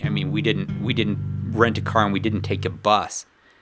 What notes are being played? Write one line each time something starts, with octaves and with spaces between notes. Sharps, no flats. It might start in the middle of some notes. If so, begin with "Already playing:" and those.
D3 F3 A3
G1 B2 G3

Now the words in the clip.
I mean, we didn't we didn't rent a car and we didn't take a bus